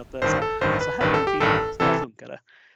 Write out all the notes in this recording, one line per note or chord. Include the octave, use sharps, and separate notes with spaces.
A1 G2 D#3 C5
A4
A1 G2 D#3 C5
B4
A1 G2 D#3 B4
A4
G4
A1 G2 D#3 A4
C3 E3 A4